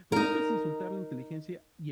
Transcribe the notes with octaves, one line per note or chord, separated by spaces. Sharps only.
D#4 A#4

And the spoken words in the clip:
pues esto es insultar la inteligencia y